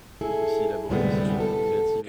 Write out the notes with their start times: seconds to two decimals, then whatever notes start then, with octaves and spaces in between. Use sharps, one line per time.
0.21 E4 G#4 A4
0.89 D2 A2 C3 G3 G#3 B3
1.40 A4